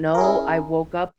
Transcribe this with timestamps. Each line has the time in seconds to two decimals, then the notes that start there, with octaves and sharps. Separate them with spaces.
0.14 A#4
0.18 G#4
0.21 E4
0.24 C#4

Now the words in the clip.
know. I woke up